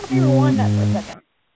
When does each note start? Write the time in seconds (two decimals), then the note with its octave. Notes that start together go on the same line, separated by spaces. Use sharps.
0.12 C3
0.55 G#2